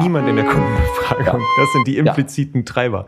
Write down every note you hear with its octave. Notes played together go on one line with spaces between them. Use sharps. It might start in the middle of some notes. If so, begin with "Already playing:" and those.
C#4 G#4
B4
C6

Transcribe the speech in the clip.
niemand in der Kundenbefragung. Ja. Das sind die impliziten Treiber.